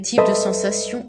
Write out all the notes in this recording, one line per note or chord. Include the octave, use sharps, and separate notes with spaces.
A4 B4 C5 D#5 E5